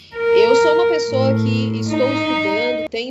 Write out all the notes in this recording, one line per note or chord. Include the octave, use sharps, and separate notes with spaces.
A#4
A2
D#4